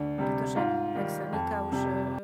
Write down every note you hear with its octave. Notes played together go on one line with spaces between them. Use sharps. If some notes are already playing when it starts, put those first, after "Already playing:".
Already playing: D2 D4
C3 G3
G#2 F4
D#3 G3
F2
C3 G3